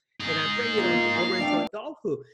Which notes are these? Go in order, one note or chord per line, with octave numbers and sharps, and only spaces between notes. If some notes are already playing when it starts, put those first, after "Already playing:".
D#4 G#4
A#3 F4
F5
A3 D4 G5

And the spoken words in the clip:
and I bring it on over into adulthood.